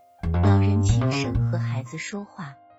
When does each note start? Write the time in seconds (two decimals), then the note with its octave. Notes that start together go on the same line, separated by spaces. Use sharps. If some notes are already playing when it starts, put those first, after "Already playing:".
0.23 E2
0.34 F2
0.43 G2
0.89 A#2
1.01 C3
1.12 C#3
1.24 A#2
1.35 A#2